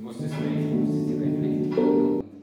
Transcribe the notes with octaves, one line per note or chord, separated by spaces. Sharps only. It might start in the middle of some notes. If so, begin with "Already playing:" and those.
D#3
F#3 A3 D4
D#3
F#3 A3 D4
D#3
F#3 A3 D4
D#3
F#3 A3 D4
F#3
B3 D4 G4 A#4
F#3